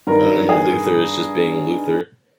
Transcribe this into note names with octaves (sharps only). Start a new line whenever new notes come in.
G2 D#3 A#4
G#4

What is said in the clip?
and Oh, then yeah. Luther is just being Luther.